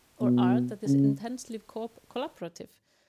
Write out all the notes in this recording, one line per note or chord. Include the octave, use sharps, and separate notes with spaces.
B2
C#3